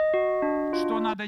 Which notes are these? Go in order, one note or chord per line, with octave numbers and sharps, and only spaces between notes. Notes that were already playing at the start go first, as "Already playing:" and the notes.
Already playing: D#5
F#4
D4
F4